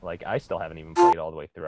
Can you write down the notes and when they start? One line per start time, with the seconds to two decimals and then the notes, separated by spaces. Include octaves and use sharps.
0.97 F4 A5